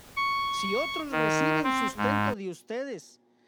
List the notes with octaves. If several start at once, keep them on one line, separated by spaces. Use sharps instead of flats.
C#6
D#3
C4
G#2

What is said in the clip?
Si otros reciben sustento de ustedes,